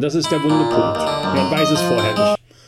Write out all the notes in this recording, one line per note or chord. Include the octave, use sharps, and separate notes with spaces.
E4
A#2
D#2
D#2
D3
F#2
F#3
D#5
F3
C4
G#3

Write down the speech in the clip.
Das ist der wunde Punkt. Man weiß es vorher nicht.